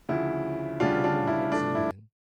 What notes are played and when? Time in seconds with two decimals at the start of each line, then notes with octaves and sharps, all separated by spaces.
0.09 D2 C#3 F3 E4
0.80 D2 C#3 G3 D4 F4
1.04 D4 F4
1.27 E4
1.51 G2 F3 A3 D4
1.75 E4